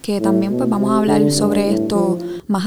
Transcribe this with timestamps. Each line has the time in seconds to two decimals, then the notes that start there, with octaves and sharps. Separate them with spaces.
0.20 A2
0.49 B2
0.78 C3
1.07 D3
1.36 G2
1.65 A2
1.94 F3